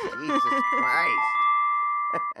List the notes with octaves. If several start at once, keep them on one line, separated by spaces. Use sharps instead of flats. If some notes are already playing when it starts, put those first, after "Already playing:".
Already playing: C6 A6
F6
D6
B5 B6
D6 C7
A5 C7
D6
A5
D6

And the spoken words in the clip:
Jesus Christ.